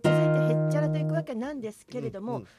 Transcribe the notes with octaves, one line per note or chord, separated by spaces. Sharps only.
D#3 F4 D#5